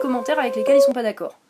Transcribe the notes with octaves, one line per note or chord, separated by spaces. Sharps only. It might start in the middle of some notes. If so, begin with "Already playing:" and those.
Already playing: C5
C#5